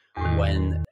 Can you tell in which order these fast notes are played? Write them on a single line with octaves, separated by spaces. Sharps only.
E2 A2 D#3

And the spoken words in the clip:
mm. when,